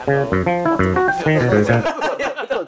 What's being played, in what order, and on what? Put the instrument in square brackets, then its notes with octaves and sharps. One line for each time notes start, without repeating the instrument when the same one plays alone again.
[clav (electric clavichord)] C#3
F#2
F3
E4
F#2
F#4
G5
D#3
B2
G#2
A#2